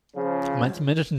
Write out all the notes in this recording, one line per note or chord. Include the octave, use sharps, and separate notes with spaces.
C#3 F3